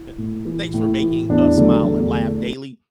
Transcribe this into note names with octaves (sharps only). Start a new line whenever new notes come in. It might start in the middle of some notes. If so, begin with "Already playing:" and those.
Already playing: E4
A2
E3
A2
E3
E2 D4
D3 F#3 A3
E2